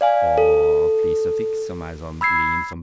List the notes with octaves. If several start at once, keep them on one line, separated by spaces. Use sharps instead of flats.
D5 F5 G#5
A4
B5 E6 G#6 C7